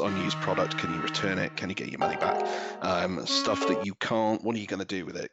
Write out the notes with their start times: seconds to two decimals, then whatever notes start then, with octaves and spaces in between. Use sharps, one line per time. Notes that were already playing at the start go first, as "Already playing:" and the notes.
0.07 D#3 E6
2.01 G4
2.22 F#3 G#3 A#3
3.28 C#4
3.61 A4 C#5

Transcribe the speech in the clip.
Unused product, can you return it? Can you get your money back? Um, stuff that you can't, what are you going to do with it?